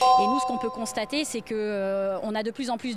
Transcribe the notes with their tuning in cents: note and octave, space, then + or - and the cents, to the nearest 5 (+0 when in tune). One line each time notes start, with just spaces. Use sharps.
C5 -30 F#5 +40 C6 -25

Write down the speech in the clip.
Et nous, ce qu'on peut constater, c'est que euh, on a de plus en plus